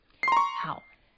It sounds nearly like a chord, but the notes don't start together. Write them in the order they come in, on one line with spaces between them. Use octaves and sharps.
C7 C6 A#5 C#6